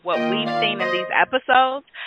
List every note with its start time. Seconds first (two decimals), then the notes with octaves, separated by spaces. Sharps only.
0.13 D#3 A#3 F4 D#5 G5
0.46 D5 F5
0.79 C5 D#5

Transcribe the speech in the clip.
what we've seen in these episodes.